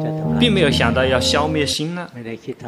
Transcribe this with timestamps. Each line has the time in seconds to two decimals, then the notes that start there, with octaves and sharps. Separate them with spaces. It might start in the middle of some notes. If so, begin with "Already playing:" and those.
Already playing: D#3
0.24 D#2
0.70 F2
1.15 C4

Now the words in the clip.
并没有想到要消灭心呢，